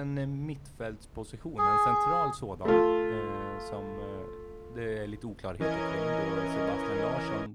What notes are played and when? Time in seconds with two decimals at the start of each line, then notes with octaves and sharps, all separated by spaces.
1.58 G#4
2.65 A3 F4
5.59 E3 C#4 A#4 D#5 G#6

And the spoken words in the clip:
Mm. en mittfältsposition, en central sådan, eh, som eh, det är lite oklarheter kring då Sebastian Larsson